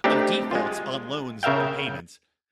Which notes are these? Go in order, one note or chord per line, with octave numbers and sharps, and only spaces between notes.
A3 C4 D4 D#4 G4
G#3 F4
C#3 A#4 E5 F5 G5